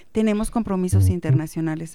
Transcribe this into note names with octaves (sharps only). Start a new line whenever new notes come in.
G2
F#2
C3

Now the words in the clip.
tenemos compromisos internacionales